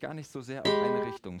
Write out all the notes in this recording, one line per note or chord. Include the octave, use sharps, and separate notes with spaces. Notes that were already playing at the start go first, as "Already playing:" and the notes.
G#3 G4 B5